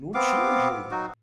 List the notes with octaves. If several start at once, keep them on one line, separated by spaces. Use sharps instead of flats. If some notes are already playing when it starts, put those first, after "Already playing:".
B3 C4 F5 D6
F#3 D#4 F#4